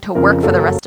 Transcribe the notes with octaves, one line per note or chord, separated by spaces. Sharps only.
F2 C#3 F3 A#4
A#4
F#2 C#3 F#3 A#3 A4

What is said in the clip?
to work for the rest